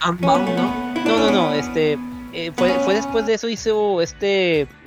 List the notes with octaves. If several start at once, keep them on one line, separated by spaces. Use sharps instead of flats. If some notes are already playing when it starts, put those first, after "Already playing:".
C#4
B3
A3
B3
E4
D4
C#4
B3
B3
C#4